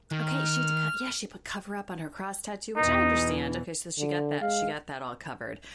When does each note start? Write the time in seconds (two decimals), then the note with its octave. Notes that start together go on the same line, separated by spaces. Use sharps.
0.12 D#3 F6
2.76 E2 B2 E3 D#4
3.99 D3
4.41 G#3 F5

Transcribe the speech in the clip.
Okay, she yeah she put cover up on her cross tattoo, which I understand. Okay, so she got that she got that all covered,